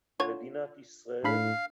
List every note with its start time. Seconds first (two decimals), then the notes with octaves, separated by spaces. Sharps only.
0.20 D3 F4 C#5
1.24 A2 D4 F5 B5 B6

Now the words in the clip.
מדינת ישראל